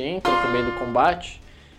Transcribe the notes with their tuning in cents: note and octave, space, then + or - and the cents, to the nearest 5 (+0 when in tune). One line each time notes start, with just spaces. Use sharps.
F4 +15 D5 +0 C6 +0